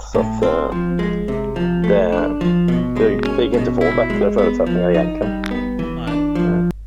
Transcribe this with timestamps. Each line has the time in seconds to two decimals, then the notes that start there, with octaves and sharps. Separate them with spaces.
0.14 A2
0.43 C4
0.72 F3
0.99 G#3
1.28 C3
1.56 F3
1.84 A3
2.12 D4
2.41 F3
2.68 B2
2.96 G#3
3.25 C#4
3.54 B2
3.81 E4
4.10 G#3
4.38 B3
4.66 F3
4.94 D#4
5.22 G3
5.51 B3
5.79 E3
6.07 D4
6.35 F3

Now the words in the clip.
Så att eh, det, det, det gick inte att få bättre förutsättningar egentligen. Nej. Eh,